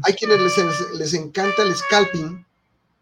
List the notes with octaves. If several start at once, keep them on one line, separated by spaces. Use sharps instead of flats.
D5
D5
C#5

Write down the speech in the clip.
Hay quienes les, les, encanta el scalping